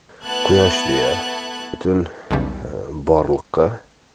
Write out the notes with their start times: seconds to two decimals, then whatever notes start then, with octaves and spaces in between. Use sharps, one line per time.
0.24 A3 B3 E4 A5 F#6 G#6
2.31 B1 E2 C#3 G3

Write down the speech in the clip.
quyosh deya butun e, borliqqa